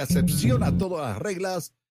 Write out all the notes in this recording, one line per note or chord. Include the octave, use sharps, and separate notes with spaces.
G1 F#2 F3 F#3
D3
F2 B2 A#3 C#4
G1 F2